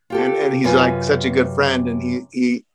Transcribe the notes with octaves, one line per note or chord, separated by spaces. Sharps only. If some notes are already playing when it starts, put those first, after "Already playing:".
F4 G4 A4
F#2 C3 F4 B4 G#5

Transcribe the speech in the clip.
and and he's like such a good friend and he he